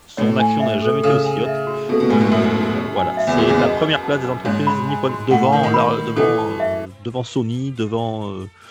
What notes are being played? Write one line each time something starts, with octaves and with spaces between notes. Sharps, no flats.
A2 C#5
G#5
E5
A4
C#3 A4
G#5
E5
F#4
B2 A4
B2
A2 G#5
G#2
F#2 E5
D#4
C#5
G#5
E5
E2
F#2 G#4
E2
F#2 D#5
B4
A5
B4
G#2 C#5
B5
G#5
F#4
A2 F#5
D#3 B4
D#3
B5
B4
E3 A4
A5
E5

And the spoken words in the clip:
Son action n'a jamais été aussi haute. Euh, voilà, c'est la première place des entreprises nippones devant, devant, devant Sony, devant